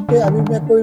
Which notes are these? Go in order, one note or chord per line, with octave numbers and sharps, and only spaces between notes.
D3
D#3
D3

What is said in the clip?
पे अभी मैं कोई